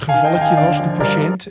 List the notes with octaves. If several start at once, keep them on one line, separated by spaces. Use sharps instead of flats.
F5 G#5
D#3
D#5 G5
D#2 G5
F5 G#5
D3 D5 F5
F3
G2 A#4 D5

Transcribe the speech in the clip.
gevalletje was, de patiënt,